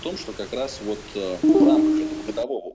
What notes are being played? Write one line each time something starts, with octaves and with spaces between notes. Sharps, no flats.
D#4
E4
G4
D4
D#4